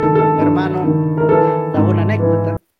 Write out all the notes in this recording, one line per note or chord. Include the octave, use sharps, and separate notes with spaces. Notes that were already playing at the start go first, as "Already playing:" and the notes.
Already playing: G2 D#3 A4
A4
G2
D#3
A#4
E3 A4
G#2
E3